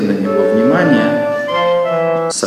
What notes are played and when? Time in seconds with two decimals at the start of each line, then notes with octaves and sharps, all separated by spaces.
0.25 A4 C#5
0.75 D4 D5
1.48 F3 C6
1.83 E3 E5